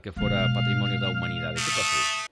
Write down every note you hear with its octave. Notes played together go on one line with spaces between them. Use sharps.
G#2 B2 F5
A3 D#6